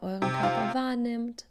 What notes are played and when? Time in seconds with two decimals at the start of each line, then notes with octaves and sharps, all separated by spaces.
0.22 C3
0.43 F4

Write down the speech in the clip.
euren Körper wahrnimmt,